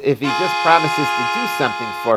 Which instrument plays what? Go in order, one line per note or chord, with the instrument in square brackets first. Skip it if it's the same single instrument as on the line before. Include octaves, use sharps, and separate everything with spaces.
[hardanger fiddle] F4 G#4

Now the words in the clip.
if he just promises to do something for